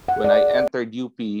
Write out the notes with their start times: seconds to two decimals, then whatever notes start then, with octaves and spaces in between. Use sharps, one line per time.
0.08 F#5
0.16 G#4
0.24 D5